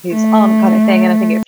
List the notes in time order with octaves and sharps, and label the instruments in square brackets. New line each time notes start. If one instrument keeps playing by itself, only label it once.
[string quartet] A3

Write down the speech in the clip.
whose aren't, kind of thing, and I think it's